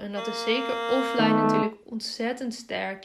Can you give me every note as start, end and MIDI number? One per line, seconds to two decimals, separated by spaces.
0.17 1.60 58
1.19 1.62 51
1.19 1.67 57
1.19 1.62 59
1.19 1.62 63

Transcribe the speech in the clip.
En dat is zeker offline natuurlijk ontzettend sterk.